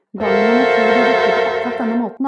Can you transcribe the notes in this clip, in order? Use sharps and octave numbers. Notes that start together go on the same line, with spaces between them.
F#4 A4 A#4 C5 E5 F5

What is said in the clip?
gang nummer to de dokker på akkurat denne måten.